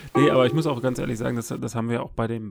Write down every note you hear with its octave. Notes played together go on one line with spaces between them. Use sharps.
D4 E4 F4 G#4 G5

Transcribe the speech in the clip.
Nee, aber ich muss auch ganz ehrlich sagen, das, das haben wir auch bei dem,